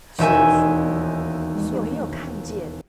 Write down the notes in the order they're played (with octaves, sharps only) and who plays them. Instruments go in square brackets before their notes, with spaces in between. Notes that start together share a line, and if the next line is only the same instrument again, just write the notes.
[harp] E1 D#2 E5 G#5